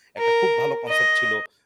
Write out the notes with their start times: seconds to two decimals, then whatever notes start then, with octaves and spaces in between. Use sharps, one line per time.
0.17 A#4
0.89 D#5